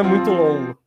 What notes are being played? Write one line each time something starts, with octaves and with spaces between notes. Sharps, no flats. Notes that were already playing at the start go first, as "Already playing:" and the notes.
F3 C4 F4